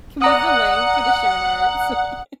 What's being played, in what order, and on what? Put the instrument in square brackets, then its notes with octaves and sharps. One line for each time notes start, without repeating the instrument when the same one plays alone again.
[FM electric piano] D5 A#5 D#6 [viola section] F#5